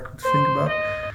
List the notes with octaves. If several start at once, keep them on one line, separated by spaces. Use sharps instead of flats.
C5
D#5